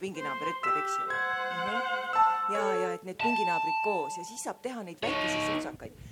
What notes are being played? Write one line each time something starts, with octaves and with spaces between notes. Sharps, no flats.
C5 C6
G4 E6 B6 E7
C5 F#5 G#6
A5 E6
A4 C#5
A5
D#4 C#5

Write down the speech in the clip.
pinginaaber ütleb, eks ju mm. -hmm ja, ja et need pinginaabrid koos ja siis saab teha neid väikesi sutsakaid.